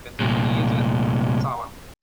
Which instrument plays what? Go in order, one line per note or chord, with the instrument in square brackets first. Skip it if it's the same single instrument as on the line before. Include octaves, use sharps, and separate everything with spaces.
[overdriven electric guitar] C2 A#2